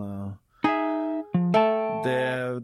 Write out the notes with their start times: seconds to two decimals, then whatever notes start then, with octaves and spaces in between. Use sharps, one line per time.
0.64 D#4 G#4 E5
1.34 F3
1.54 A3 A4 G5 A5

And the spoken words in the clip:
eh, det,